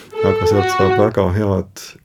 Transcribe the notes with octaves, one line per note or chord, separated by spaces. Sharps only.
A4
F#4